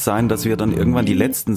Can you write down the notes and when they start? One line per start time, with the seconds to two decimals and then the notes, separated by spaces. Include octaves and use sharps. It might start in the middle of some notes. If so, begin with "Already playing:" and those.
0.18 A#1
0.67 E2
0.96 C4